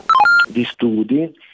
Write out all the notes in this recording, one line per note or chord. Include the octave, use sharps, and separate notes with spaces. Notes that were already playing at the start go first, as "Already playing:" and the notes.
E6
C6
G#5
F6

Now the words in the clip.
di studi,